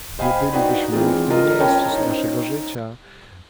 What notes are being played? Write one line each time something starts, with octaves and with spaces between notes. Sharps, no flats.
C5 D#5 F5 G5 G#5 B5
D4 D#4 F#4 B4 D5 G5
E3 G#3 C4 F4 G#4
F4 A#4 D#5
C#4 A#4 C#5 G5 A5 A#5
D#4 C5